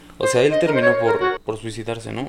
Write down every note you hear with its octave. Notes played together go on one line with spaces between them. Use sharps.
C5
D#5
A#4
C5
C#5
A#4
F#4